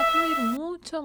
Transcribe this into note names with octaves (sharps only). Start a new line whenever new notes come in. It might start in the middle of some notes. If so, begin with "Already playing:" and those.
Already playing: E5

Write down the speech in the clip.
a fluir mucho